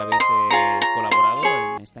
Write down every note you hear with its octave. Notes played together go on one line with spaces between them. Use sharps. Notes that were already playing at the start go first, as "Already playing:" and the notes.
Already playing: C5 D#5
A#5
C6
F4 G#4 C#5 A#5
A#5
C6
G#4 C#5